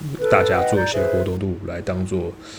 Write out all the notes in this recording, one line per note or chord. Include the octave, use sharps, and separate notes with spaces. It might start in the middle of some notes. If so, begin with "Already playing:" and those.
A4 B4
B4 D#5 F#5 G5
D5 A#5 G6
G#4 B4 C5 E5